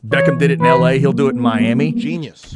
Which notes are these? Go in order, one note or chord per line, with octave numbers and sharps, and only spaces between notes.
E3 C#5
E3
D3 B4
E3
F#3
A#3
B3
A#3
G3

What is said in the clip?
Beckham did it in LA, he'll do it in Miami. Genius.